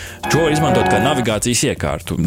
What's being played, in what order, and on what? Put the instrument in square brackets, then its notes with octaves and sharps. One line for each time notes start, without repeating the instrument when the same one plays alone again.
[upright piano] C#2 G#5
F#5
C#3 F#3
F#5
G#5